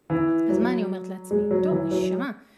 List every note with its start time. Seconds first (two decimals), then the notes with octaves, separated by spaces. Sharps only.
0.10 E3
0.50 F#3
1.31 G#3
1.51 F#3
1.71 E3
1.91 F#3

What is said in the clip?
אז מה אני אומרת לעצמי? טוב נשמה,